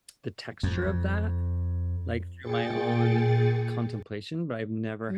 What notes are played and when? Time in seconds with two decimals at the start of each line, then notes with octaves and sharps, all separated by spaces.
0.63 F2
2.41 A#2 G#4 G5 A6 C#7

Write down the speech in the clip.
the texture of that like through my own contemplation, but I've never mm.